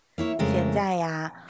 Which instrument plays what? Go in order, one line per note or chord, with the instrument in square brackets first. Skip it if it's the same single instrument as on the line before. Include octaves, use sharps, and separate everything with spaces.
[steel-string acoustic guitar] A#3 E4 C#5
F2 C#3 G#3 A3 A#4